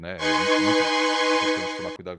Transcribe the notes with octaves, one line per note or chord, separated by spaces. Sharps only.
D#4 B4 G#5 C6 C#6